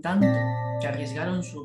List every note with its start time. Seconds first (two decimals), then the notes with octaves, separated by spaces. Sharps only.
0.20 A#2 C4 D5 A5 A#6 B6